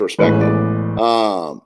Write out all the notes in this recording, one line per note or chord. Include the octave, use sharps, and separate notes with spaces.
A1 A2 G#3 B3 B4
D5